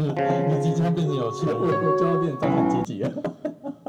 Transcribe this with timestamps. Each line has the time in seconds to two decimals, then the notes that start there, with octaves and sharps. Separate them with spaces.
0.17 C#3 F3
1.04 F#4
1.72 F#4 C#5
2.43 B1 E3 C#4